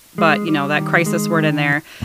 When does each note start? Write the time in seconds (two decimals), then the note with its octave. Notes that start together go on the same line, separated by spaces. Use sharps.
0.18 G#3
0.48 G3
0.77 D#3
1.06 G#3
1.36 D#3